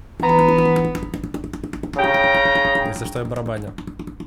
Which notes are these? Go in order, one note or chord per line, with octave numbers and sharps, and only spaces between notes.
E3 B3 A#5
C#3 G5 A#5